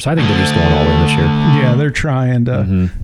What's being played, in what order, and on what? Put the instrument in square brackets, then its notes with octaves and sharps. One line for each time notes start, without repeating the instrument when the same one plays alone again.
[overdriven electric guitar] D2 D3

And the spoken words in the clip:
So I think they're just going all in this year. Yeah, they're trying to mm-hmm.